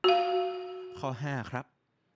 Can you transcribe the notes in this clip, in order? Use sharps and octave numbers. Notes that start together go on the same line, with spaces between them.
F#4 F5